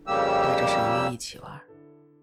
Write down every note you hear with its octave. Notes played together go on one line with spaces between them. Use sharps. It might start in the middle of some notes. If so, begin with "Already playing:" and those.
F2 C#3 G3 A#3 G4 E6